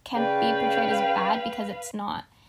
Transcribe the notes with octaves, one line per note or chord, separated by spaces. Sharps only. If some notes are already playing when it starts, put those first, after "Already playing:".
C#3 B4 D5 F5 G5